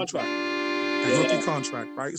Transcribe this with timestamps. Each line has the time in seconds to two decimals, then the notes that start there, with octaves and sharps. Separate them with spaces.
0.17 D4 F4 G4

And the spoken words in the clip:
contract. That Yeah. rookie contract, right?